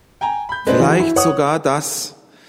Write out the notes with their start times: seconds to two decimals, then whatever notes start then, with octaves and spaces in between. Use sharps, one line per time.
0.21 G5 G#5 A#5
0.49 B5 G6
0.67 G#3 C4 D4 B4 C5
0.80 E3 F#4 G#4
1.00 E4
1.16 C#5 F#5 D#6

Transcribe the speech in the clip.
Vielleicht sogar das,